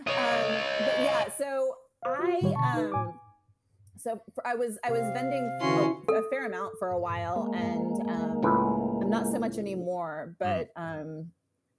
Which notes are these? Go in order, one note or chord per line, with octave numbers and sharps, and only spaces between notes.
C#5 D#5
C5 F5
F4 F#4
A2 D#3 G3 G4 C#5
B2 D3 A5 C#6
D#4 B4
A2 G#5 D6
C3 F5
D3 E3 C#4 E4 F#4 C6
A4
G#3 A#3
C#2 A2 B4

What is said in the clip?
um but yeah so i um so for, i was i was vending a, a fair amount for a while and um i'm not so much anymore but um